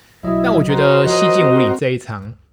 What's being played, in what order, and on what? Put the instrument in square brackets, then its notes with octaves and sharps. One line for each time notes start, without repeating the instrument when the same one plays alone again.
[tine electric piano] B1 F#3 D#5 [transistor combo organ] E4
[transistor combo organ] F#4 A#4 C5 [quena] A#5
[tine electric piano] F3 C#5 [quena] D#5
[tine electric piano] C4